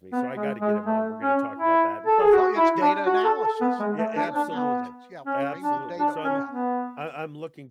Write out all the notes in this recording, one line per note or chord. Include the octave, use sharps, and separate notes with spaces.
B3
G#3
G#3
A3
C#4
E4
A4
G#4
F#4
E4
D4
F#4
A4
A4
B3
G#3
A3
D4
D4
B3
C#4
D4
D4
C#4
B3